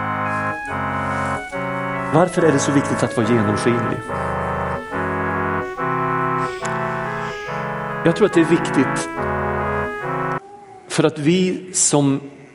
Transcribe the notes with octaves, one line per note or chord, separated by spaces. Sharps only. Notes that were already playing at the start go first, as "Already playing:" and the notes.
Already playing: G#2 D#3 G#3 C4 F#5
G#5
F#2 C#3 G#3 C4 F#5
F#5
C3 F#3 C#4 F#5
E5
G#2 E3 A3 C#4 C#5
C3 E3 G#3 C4 A4
E2 C3 D#3 F#3
F#2 E3 G#3 C#4 F#4
F#4
C3 E3 C4 F#4
C3 E3 A3 F#4
G#4
C#3 E3 G#3 A4
G#4
C#3 E3 A3 C#4 F#4
E4
E2 C#3 G#3 F#4
G#4
C#3 E3 C4 F#4